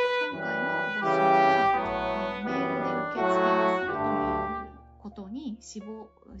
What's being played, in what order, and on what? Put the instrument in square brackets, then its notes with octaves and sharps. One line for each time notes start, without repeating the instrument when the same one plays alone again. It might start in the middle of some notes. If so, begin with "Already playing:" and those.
Already playing: [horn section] B4
F#2 E3 G3 B4
C#3 E3 G3 G4
A2 F#3 A3 B3
F#2 E3 G3 B3
D4
A2 F#3 A3 F#4
G2 D3 A3 G4